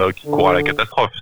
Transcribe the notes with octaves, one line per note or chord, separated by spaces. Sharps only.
D3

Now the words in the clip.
qui courent à la catastrophe.